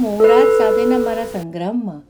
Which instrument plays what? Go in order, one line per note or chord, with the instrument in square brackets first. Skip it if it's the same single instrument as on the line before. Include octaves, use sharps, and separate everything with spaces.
[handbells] A4 B4